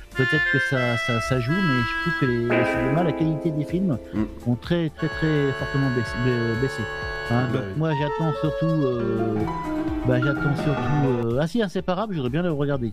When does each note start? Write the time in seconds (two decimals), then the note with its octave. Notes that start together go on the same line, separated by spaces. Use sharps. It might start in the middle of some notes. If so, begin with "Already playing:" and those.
0.15 F4
0.45 C5
0.75 E5
1.49 E4
2.50 G#3 A3 C4 E4
4.98 D2 A3 C#5 F#6
7.90 A#5
8.07 A4
8.34 C#5
8.80 C#5
8.99 G3
9.18 F4
9.36 E2
9.47 B5
9.65 D#4
9.78 A2
10.02 D#4
10.22 F6
10.37 E2
10.58 C#2
10.77 B2
11.03 B4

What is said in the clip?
peut-être que ça, ça ça joue, mais je trouve que les, les cinémas, la qualité des films Mm. ont très très très fortement baissé. ba- baissé. Hein, Bah donc oui. moi j'attends surtout. Bah, j'attends surtout. euh, Ah si, Inséparable, j'aurais bien le regarder.